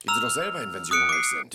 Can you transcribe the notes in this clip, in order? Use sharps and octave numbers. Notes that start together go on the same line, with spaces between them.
A#5 E6 F6 F7
D#6 F#6 C#7 D7
D6 C7